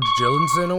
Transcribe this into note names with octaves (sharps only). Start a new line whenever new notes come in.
C#6